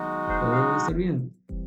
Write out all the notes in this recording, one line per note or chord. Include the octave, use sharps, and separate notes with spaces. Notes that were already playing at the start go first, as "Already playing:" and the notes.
Already playing: G#3 D#4 F#4
C5
F5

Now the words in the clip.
todo va a estar bien.